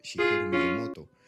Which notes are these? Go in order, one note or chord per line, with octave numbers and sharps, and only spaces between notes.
F4 G#4
C#4 F4